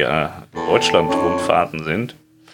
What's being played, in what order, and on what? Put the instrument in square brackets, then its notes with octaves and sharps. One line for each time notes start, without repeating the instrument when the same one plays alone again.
[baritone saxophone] E2 [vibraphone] A4 G5 A5
[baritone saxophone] F2 [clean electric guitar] C#4 D#4 [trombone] C#5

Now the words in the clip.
äh, Deutschland-Rundfahrten sind.